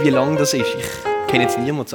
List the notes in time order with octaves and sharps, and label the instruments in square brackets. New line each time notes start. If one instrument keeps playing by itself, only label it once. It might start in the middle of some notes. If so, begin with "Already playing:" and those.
Already playing: [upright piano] A#4 C5
C#5
C5
A#4
G#4
G4
F4
G4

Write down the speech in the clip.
wie lang das ist. Ich kenne jetzt niemanden,